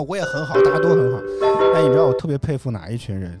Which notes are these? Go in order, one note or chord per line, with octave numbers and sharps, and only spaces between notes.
C5
D4 F#4 G4 A#4 B4 C#5
G4 A#4 D#5 F5 A5
E4 G4 B4 D#5